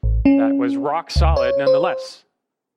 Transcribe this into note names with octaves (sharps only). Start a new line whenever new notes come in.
A1
C#4
C#2
C#5
C5